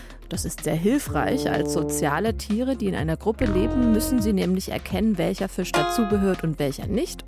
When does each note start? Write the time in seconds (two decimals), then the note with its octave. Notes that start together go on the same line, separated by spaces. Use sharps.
1.09 D3
3.41 F1 D#4
5.74 F4 G#4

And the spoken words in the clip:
Das ist sehr hilfreich. Als soziale Tiere, die in einer Gruppe leben, müssen sie nämlich erkennen, welcher Fisch dazugehört und welcher nicht.